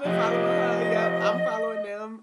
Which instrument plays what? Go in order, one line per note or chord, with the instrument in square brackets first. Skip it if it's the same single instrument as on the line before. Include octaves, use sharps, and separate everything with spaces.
[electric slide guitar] F3 G4 [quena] D#5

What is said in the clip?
been following her. Yep, I'm following them.